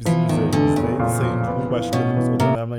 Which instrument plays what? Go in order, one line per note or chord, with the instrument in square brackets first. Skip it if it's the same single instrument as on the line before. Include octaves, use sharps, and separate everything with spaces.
[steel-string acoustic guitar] E3 [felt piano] F3
[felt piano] E2 [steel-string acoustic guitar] D#3
[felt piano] F1 [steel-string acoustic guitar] D3
[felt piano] E2 [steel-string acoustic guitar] C#3
[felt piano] A#2
F3
B3
E3
[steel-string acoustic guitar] B2 [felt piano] C#4
[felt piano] E3
[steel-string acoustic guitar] C3 [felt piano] A#3